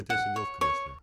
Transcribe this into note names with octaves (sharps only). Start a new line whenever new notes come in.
F#5
C#5
C#5